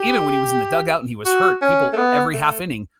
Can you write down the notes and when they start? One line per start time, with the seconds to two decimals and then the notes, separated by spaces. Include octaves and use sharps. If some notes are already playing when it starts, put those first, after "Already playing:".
Already playing: G4
1.25 F#4
1.62 C#4
1.93 A3
1.97 B3
2.33 A3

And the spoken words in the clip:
Even when he was in the dugout and he was hurt, people every half inning